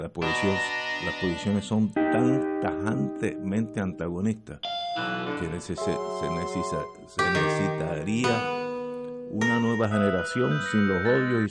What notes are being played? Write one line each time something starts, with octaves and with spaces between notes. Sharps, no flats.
B2 D4 D#5 A#5
D#4 G4
F5
B1 E3
D3
F#3 G#4 E5 C6
G4
D#3
B3
A#4
E5 D#6 E6 F#6
B4
E6 G6
A#6 C#7
G#3 A6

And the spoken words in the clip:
las posiciones, las posiciones son tan tajantemente antagonistas que se, necesita, se necesitaría una nueva generación sin los odios y